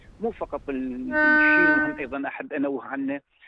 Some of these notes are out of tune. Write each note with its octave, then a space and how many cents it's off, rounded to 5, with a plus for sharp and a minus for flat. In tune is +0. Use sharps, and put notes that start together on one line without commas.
D#4 -40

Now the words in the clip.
مو فقط الشيء المهم أيضا احب انوه عنه